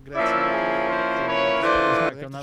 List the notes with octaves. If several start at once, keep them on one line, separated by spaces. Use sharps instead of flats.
F3 A#3 C#4 E4 D5 E5
G#4 A#4
A#4 C5
B4 C#5
E3 A3 D4 F4 C5 D5